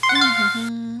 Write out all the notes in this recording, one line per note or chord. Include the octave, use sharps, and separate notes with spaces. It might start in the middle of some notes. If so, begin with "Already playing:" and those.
C6
F#5
A6
F5